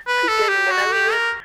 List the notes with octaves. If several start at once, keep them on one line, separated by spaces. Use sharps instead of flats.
B4
A4
G4
F#4
G4
A#4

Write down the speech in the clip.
si Kevin Benavides